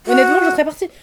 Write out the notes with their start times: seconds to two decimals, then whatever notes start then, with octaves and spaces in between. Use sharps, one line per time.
0.07 F#4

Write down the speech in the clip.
Honnêtement, je serais partie.